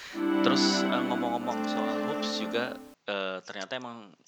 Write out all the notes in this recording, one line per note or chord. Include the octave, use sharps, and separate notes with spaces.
G3 C4 D4 E4 F#5
A3 C4 D4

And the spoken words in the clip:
Terus uh, ngomong-ngomong soal hoops juga uh, ternyata emang